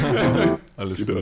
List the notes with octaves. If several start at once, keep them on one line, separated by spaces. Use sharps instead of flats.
E2 C5
E3 A3 E4 G4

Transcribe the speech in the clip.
Alles genau.